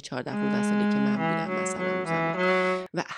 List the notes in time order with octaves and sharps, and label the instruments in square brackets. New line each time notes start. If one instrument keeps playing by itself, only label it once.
[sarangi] G#3
E3
F#3
F#3
E3
F#3